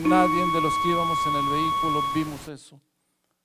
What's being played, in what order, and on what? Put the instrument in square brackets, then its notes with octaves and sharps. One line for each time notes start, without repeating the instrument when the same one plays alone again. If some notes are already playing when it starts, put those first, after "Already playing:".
[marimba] D#4 [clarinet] C#6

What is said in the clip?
nadie de los que íbamos en el vehículo vimos eso.